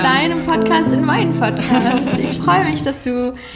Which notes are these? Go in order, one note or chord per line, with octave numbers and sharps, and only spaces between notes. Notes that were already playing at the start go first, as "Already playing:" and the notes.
Already playing: E3
C4
A3
C3
E3
C4
G3
E2
D3